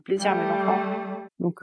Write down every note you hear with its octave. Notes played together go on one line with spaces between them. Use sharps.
G3 A3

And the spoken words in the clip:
plaisir à mes enfants donc